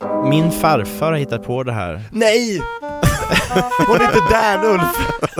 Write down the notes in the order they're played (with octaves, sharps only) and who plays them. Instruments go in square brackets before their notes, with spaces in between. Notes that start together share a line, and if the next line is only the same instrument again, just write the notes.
[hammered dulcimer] G#2 B2 G3
[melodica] A#4
D4
D5
A4
B3
B4
G#4
B4
A#5
D#4
F4
A#4